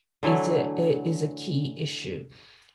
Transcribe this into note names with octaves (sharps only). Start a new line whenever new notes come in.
D3 E3 F#3 A3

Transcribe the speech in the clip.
is a, a is a key issue.